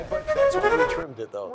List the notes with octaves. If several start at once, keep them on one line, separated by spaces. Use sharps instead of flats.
D#5
D#5
C#5
F#4
G#4
A#4
B4